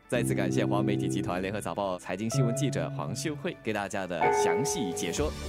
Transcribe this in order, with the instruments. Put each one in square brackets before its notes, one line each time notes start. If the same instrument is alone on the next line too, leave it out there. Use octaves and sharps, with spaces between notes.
[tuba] C2
[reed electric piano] C#3 E5
[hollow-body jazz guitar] G#4 A#4 F#5 A5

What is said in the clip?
再次感谢华媒体集团联合早报财经新闻记者黄秀慧给大家的详细解说。